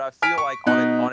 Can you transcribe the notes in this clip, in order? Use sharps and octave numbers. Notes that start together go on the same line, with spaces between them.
G#5 F6 B6 D7
C#6
B2 D#4 F#6